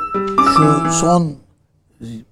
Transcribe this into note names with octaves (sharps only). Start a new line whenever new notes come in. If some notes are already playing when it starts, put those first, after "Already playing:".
Already playing: E6
G3
C#4 D6
E6
D6
E3
E3